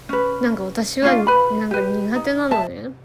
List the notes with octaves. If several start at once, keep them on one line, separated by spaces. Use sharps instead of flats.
C#4 B4
C#4 D4 F4 F5
B4 B5
G4 B4
D#4
E5 A5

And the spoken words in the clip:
なんか私はなんか苦手なのね。